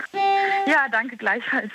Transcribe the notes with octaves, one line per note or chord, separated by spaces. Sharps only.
G4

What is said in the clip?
Ja, danke gleichfalls.